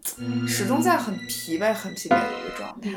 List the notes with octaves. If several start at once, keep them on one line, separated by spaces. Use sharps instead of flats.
A#2 B3 F6
B6
B3 F4 D#5 C6 E6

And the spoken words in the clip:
始终在很疲惫、很疲惫的一个状态。